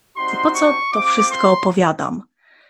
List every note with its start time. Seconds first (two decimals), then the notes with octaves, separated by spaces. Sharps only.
0.16 G3 C4 D#4 F#4 C6
0.54 C#6
0.92 C4 F4 D6
1.30 C6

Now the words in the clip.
I po co to wszystko opowiadam?